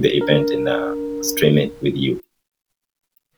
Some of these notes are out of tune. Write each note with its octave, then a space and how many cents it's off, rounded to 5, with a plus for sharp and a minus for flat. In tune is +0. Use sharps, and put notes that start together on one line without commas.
D4 -25 A#4 +0